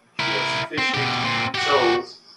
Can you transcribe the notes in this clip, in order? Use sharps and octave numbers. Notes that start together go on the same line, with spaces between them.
E4 A#4
C4
B2 G4
A#2 C4
F#4 G4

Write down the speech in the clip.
She was fishing souls